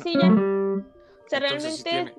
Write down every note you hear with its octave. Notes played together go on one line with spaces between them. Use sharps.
C#4
F#3
A3
G3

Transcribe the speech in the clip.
Así ya. O sea, realmente.